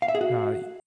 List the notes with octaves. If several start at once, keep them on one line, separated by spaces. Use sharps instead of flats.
F5
E5
G#4
F#4